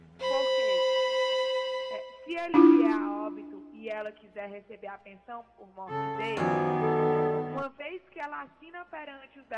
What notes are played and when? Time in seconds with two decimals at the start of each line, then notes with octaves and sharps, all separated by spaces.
0.19 C5 B5
2.54 D4 E4 F4
5.88 C#3 A4
6.37 F#2 D#3 F3 G3 B3 G#5
6.81 A4